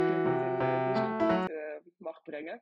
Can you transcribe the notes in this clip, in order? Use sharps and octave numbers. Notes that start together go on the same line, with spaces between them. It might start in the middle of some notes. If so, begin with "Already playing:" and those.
Already playing: E3 F#4
C3
C3
A3
E4
F#3 F#4